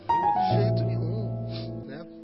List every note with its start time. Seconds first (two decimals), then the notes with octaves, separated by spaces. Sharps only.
0.09 A#5
0.23 G#5
0.36 F#5
0.50 A#1 A#2 F#3 E5